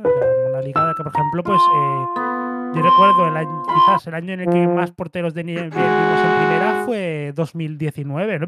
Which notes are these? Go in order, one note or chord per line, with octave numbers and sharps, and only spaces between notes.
B4
C5
E6
A#5
F4
B3
C5
F4 B5 C6
F3
G#3 F#4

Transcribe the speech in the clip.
O sea, una liga que, por ejemplo, pues eh, yo recuerdo el quizás el año en el que más porteros de nivel vimos en primera fue 2019, ¿no?